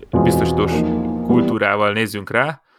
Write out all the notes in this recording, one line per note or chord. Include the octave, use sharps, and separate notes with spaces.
E2 B2 G#3 C4 F4
F3 A#3 D#4
E3 G3 B3